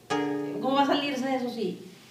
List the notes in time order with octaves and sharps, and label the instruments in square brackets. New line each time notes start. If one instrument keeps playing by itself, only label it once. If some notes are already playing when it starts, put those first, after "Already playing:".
[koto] D3 G#4 A#4